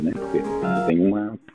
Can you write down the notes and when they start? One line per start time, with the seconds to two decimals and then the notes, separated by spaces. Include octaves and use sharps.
0.16 G3 C#4 A#4
0.44 G#3 G#4 A#4
0.62 F#3 F4 E5 F5
0.75 A#4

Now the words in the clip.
né? Porque tu tem uma